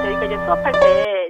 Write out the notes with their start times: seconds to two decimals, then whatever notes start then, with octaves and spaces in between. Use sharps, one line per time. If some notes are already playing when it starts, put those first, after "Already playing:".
Already playing: F2 D5
0.74 D5
0.82 C#5